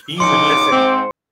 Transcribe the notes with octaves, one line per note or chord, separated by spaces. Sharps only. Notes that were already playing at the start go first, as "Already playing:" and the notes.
C#2 G#2 D#4 C6 D6 C#7
G#2 C4 C5